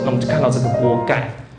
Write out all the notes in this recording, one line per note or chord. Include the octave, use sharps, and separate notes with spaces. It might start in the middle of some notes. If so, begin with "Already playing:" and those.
Already playing: A#2 G3 C5
D#5
F5
D#5
A#4
F4